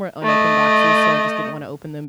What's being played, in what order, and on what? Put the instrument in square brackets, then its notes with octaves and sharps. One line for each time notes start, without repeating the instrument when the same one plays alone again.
[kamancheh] A3 D#5